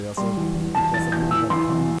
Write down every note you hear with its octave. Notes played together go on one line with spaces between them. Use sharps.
G3 C6
E2
E2
E2 A5
E2 A6
E2 G6
E3 E6
E3 C6
E2